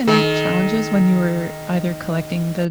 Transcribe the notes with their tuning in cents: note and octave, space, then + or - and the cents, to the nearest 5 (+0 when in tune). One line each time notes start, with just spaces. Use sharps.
D#3 +0 A4 -45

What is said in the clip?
any challenges when you were either collecting the